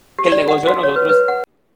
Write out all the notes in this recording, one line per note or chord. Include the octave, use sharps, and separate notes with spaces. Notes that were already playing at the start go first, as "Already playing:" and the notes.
G4
D5
F#5
F#4
C#5
B4
B4
F#5